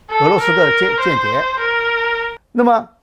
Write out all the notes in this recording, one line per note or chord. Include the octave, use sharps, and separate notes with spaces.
A4
A#4
C5
A#4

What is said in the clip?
俄罗斯的间间谍。那么